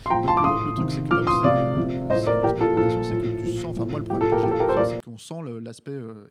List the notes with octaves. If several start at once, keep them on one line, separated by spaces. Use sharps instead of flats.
C6
A#2 F3 G5 A#5
A5 C6
D6
A2 F3 C6 D#6
C3 D#3
A#2 F3 D6 F6
C6 D#6
C3 F3 D5 F5
C3 F3
A2 F3 C5 D#5
A#4 D5
A#2 F3 G4 A#4
F4 A4
A#2 F3 F4 A4
A2 F3
A#2 F3
A2 F3
A2 F3 G4
F4 A4
G4 A#4
A#2 F3 G4
F4 A4
G4 A#4
A4 C5
A#2 F3 A#4 D5